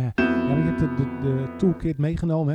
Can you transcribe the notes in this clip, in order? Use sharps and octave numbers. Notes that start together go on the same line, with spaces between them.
F2 B3 E4 F#4 G6 E7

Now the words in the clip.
Ja. ja, maar je hebt de, de, de toolkit meegenomen.